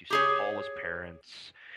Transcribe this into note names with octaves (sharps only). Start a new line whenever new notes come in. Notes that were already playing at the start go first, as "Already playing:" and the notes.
G4 G#4 C#5